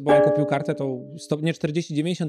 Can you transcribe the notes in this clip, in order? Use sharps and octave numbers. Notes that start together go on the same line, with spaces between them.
D4 G#4 D5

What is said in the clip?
bo on kupił kartę, to nie 40-90,